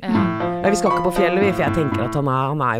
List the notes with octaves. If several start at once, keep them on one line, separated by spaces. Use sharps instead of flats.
A2
F3
F3
C#6
F3 B5
F3
A2
A2
A2